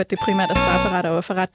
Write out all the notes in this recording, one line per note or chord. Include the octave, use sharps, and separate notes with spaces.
A5
B1 C#4